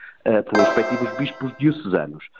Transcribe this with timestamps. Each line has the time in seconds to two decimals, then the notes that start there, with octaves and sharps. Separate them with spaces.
0.55 C5 E5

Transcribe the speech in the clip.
uh, pelos respectivos bispos diocesanos.